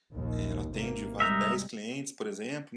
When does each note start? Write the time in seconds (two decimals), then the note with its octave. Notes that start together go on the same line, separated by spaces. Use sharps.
0.13 A#1 D#2
0.71 G#1 C3 A#3
1.20 C3 G3 G#3 D#4 A#4 E5